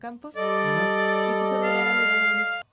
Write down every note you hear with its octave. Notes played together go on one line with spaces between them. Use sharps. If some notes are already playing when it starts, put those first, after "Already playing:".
G3 A4 D5 D#5
F5